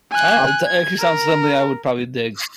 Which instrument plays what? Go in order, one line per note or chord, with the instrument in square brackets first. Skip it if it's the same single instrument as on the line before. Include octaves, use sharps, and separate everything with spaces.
[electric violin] G#5 F#6
G#6
A#4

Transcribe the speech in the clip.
it actually sounds something I would probably dig.